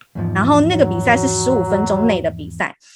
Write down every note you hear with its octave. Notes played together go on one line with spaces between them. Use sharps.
E2 G#2 F3
F#3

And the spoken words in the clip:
然后那个比赛是十五分钟内的比赛。